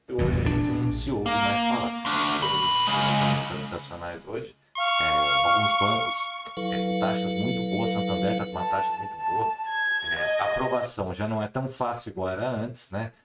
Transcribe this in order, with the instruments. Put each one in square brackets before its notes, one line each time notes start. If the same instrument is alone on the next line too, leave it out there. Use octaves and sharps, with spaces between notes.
[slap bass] F1 E2 G2 A#2
A#1 A2 C#3 D4
[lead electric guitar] A#3
D2 D4
A#2 B5
C#3 G#3
[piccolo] F5 [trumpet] C#6
[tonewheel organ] F#3 E4 A4 B4 F5
[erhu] A5
A5
G#6
D#5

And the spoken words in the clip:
E hoje a gente não se ouve mais falar. Nós temos os financiamentos habitacionais hoje, é, alguns bancos é, com taxas muito boas, Santander está com uma taxa muito boa. É, a aprovação já não é tão fácil igual era antes, né?